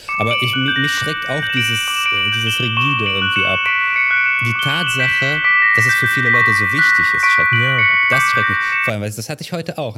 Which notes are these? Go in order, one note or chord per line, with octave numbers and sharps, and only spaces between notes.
D6 C#7 E7
D7 F#7
F#6 D7 F#7
G6
A#6
D6
G6 F#7
E7
D7 F#7
D6 F#7
E7
D7 F#7
D7 F#7
G6
E7 G7
C#6 E7 G7
D7 F#7
F#6
C#7 E7
C#6 B6 D7
D7
C#7 E7
F#6
D7
C#7 E7
D6 G7
F#7
E7
G6 B6 D7
D6 B6 D7
A#6
B6
G6
G6
B6
C#6 A#6
F#6 B6
C#6 B6 D7
D7 F#7
F#6
C#7
B6
D6 G6
G6
A#6
G6
C#7 E7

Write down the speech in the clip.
Aber ich, mi- mich schreckt auch dieses, äh, dieses Rigide irgendwie ab. Die Tatsache, dass es für viele Leute so wichtig ist, schreckt mich Ja. ab. Das schreckt mich. Vor allem, weil das hatte ich heute auch.